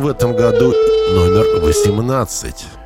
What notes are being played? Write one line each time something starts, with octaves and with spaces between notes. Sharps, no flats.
B4
B4
A#4
A4
A4
G#4